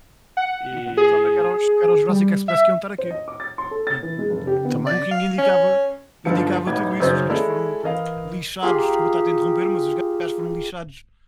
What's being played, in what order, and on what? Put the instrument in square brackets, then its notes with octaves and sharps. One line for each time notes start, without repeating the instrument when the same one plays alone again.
[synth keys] F#5
G#4
G3
E5
[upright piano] C5
D#5
D6
A6
C6
A4
A6
E3
G#3
F1
G4
B3
[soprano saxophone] D5
F5
C#4
[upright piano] G1 G#2 D3 F3 F4 C#7
E1 A1 D#4 E4 D6 G#6
F#2 C#3 D#4 C5 D#5 A6
G#3 E4 A4 D5
E3 A#4 D#5 F5
[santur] A#3 F4 G4 G#4